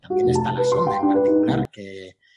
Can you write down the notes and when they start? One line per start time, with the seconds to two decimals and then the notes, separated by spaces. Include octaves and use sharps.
0.10 F#4
0.24 F1
0.35 A5
0.57 B4
0.72 C6
0.87 G5
1.02 D4
1.14 B4
1.28 D#4
1.48 C2